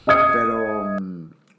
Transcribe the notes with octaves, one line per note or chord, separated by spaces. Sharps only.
D#5 E5 D#6 G#6 C#7